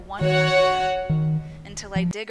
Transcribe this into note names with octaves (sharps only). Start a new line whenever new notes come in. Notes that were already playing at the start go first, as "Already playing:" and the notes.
D#3 F#4 C#5 F#5
D#3
F3